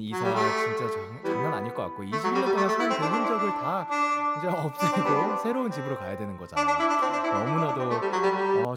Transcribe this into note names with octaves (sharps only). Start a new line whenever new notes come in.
F#3
G3
A3
E3 G3 B3
A3
F#3
G3
G3
A3
A3
E4
C4
D4
D4
E4
D4
D4
D4
C4
G3 B3 D4
C4
D4
D4
E4
D4
C4
D4
E4
D4
E4
D4
D4
C4
A3
G3
F#3
G3
G3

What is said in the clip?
이사 진짜 장, 장난 아닐 것 같고 21년 동안 산그 흔적을 다 이제 없애고 새로운 집으로 가야 되는 거잖아요. 너무나도 어,